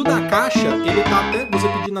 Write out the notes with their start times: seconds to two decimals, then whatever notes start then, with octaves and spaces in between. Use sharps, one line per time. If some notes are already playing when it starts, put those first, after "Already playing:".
0.05 E3
0.32 D#5
0.55 A3
0.70 E4
0.88 B1
1.06 C#2
1.32 D#7
1.53 G2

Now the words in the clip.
o da Caixa, ele tá até. Você pedindo